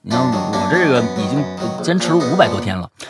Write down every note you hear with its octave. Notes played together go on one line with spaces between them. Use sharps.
F#2 D4 F4
D#3 F#3
F#2 A#3 D4
D#3 F#3
F#2 B3
D#3 F#3
F#2
D#3 F#3
A#1
A#2 F3
A#1 B3 D#4
A#2 F3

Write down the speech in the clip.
你看我这个已经坚持五百多天了，